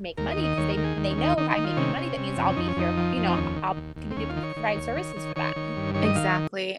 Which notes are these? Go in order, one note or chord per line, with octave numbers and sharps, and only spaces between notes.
D#2 A#4
D#5
D#3
D#5
D#2 C#5
A#4
D#3
G#4
D#2
C#4
D#3
D#4
D#3 D#4
D#4
D#3
F4
C3 C#4
C3
C3
F2
F2 D#4
C#4
F2 D#4
F3
F2
C4
D#2 C#4
D#3
D#2
D#2
C4
D#2 C#4
F4
D#3
C#5
D#3
D#2
D#3
D#3
D#3 C#5
D#3
G2
D#3 C#5
D#5
D#3 F5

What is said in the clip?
make money because they they know if I'm making money, that means I'll be here. You know, I'll continue to provide services for them. Exactly.